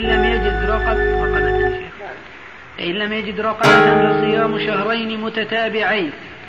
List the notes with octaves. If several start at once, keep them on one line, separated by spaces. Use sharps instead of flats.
G#1 F#4 G#4 F#5 A6
D#3 G#3 A3 G#4